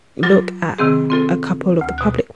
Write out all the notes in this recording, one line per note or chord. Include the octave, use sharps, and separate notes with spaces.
F#3 F4 D6 A6 A#6
C3 D#3 C4 G#4
C4 F4 A4
D2
B2 F#6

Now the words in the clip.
look at a couple of the public